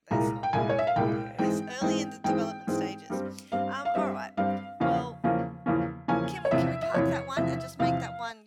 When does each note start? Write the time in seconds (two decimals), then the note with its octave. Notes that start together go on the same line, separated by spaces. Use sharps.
0.11 C2 A#2 G#3 E4 A#5
0.43 G5
0.53 C2 A#2 G#3 E4 G#5
0.69 C#5
0.78 E5
0.87 F5
0.96 C2 A#2 G#3 E4 G5
1.38 G#2 E3 G#3 C4 G5
1.81 G#2 E3 G#3 C4 G5
2.24 G#2 E3 G#3 C4 G5
2.67 G#2 E3 G#3 C4
3.10 G2 G3 C4
3.52 G2 G3 C4 F5
3.85 F5
3.95 G2 G3 C4 E5
4.37 G2 G3 C4 F5
4.80 E2 C#3 F3 A#3 C#4 F5
5.24 E2 C#3 F3 A#3 C#4
5.66 E2 C#3 F3 A#3 C#4
6.08 E2 C#3 F3 A#3 C#4 G#5
6.45 C#5
6.51 E2 C3 F3 E5
6.82 E5
6.94 E2 C3 F3 C#5
7.36 E2 C3 F3 E5
7.79 E2 C3 F3 F5